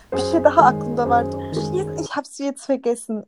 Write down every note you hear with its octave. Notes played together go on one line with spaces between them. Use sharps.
F#2 G#4 C5
D#3 G#3
F#2 G#4 C5
D#3 G#3